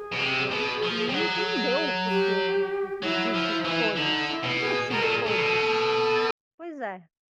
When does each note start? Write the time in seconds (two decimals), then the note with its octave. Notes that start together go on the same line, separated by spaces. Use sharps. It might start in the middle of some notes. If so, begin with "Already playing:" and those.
Already playing: G#4
0.12 B2
0.19 C3
0.51 B2
0.83 F3
1.09 G3
1.13 F#3
2.08 G4
3.03 F#3 E4
3.34 F3
3.65 E3
3.96 D3 D#4
4.29 E4
4.44 B2
4.59 G#4
4.91 B2 A#4
5.02 A#2 A4
5.15 G#4
5.26 A#2 A4
5.38 B2